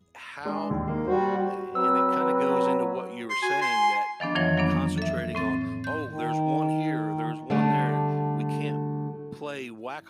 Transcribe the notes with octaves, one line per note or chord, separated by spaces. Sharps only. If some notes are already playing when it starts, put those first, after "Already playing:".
G#3 D4
D#2
A#3
G3 F#4 C5
F#3 C4 B4 E6
C6
F#4 G#5
G#5 C6
D#3 F3 B3 D4
F2 D#3 E3 F#3 C#5
F#3 A#3 B3 D4
A4 E5
A2 C4 A6
C6 G6
D#3
D3 G3 A3